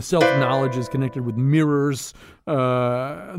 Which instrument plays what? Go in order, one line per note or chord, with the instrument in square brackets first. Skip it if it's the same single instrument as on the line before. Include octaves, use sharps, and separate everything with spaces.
[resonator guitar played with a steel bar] E4 B4 C5 D5 E5 F5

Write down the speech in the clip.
Self knowledge is connected with mirrors. Uh,